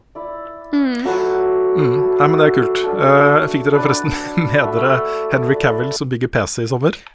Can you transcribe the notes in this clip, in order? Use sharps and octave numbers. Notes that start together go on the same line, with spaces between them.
E4 D5
F#3 A3 F#4 B4
A3 F#4 A4
A3 D4 F#4 A4
D4 B4 D5
A3 F#4 A4 E5
E4 B4 D5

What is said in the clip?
Mm. mm. Nei, men det er kult. Uh, fikk dere forresten med dere Henry Cavill som bygger PC i sommer?